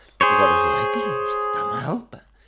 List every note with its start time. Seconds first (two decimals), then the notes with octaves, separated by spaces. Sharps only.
0.21 G#4 C5 C#5